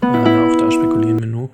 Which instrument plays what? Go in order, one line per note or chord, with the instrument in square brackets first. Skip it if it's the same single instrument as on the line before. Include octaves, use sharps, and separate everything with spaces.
[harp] B3
E4
E4